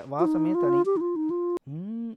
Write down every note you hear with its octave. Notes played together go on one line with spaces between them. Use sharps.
F4
D#4
F4
G4
D#4
F4
D#4
F4